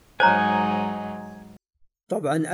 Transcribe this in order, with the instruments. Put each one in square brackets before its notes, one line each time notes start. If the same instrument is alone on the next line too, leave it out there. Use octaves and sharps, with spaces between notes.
[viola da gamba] G#2 F#3 D#4 [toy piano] C5 C#5 A#5 [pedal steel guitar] G#5